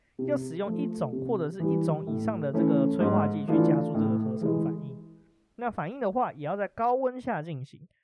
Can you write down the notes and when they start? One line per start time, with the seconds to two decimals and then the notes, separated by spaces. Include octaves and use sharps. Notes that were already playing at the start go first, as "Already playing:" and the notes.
0.19 C3
0.65 F3 A3
1.12 C3
1.60 E3 G3
2.07 A2
2.53 E3 A3 C#4
3.00 G#2
3.48 E3 A3 D4 F4
3.94 A2
4.41 E3 G#3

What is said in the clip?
要使用一种或者是一种以上的这个催化剂去加速这个合成反应。那反应的话也要在高温下进行，